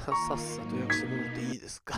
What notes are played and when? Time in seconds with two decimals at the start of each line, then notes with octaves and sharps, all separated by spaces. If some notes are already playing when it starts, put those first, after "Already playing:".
0.11 D#3 A#3 F4 A#5 C#6
0.50 G#2 F#3 A#3 D#4
0.90 B2 A#3 D#4 G#6 B6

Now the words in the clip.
さっさと予約してもらっていいですか？